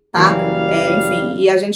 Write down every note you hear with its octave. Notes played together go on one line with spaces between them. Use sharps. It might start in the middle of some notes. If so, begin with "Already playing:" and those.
F#1 E3 F#3 G3 A#3 F5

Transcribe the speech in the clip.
tá? É, enfim, e a gente